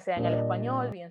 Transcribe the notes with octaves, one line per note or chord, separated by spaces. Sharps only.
A#2 G3 A#3 D4 A#4
D#5
D5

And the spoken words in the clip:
sea en el español, bien